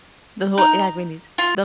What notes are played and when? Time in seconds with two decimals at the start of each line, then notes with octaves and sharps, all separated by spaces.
0.58 D#4
1.38 F4